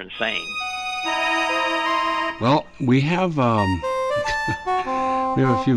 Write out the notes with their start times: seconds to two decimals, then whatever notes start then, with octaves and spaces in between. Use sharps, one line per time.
0.19 D#6
0.61 F#5
1.05 E4 D#5 A#5
1.49 C5
1.86 C6
3.57 A#5
3.83 C5
4.10 D5
4.25 A5
4.67 F#4
4.86 C4
5.44 C4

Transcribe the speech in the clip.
insane. Well, we have um, we have a few